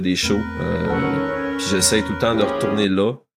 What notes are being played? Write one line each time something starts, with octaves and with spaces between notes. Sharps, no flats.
E2 A3 C4 A#4 B4
D#3 C#4 A4 F#5
C#4 C#5
E2 F#3
F3 A#3 C#4 E4 G4 G#4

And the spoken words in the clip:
des shows. Euh, puis j'essaie tout le temps de retourner là